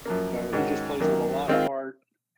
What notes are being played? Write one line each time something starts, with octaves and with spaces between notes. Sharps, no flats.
F#2 F3 A#3
G#2 D#3 G#3 C#4 F#4
F#2 D#3 A#3
D#3 G#3 C4 F4